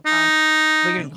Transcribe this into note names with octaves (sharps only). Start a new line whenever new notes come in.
D#4